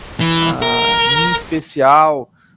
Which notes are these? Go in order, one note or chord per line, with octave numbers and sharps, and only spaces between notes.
E3
A#4